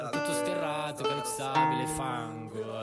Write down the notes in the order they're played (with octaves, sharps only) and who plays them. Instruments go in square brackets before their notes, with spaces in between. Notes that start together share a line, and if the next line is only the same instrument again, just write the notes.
[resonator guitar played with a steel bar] D4
A4
D#3